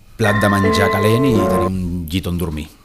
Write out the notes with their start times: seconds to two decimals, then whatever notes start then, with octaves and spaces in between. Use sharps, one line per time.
0.24 C6 A6 A#6
0.64 A3 B6
1.32 A#2 F#3 F4 A#4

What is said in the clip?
plat de menjar calent i tenir un llit on dormir.